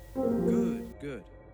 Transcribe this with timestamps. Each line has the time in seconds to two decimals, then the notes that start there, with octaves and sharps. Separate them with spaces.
0.15 C4
0.23 A#3
0.31 G4
0.38 F3
0.46 A#3